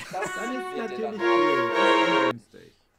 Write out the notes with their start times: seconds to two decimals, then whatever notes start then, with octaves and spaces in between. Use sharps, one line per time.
0.14 F#4
1.18 F4 A#4 C#5
1.70 E4 G#4 A#4 C5 C#5